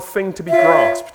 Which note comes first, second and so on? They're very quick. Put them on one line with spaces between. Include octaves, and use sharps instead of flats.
E5 F4 C#5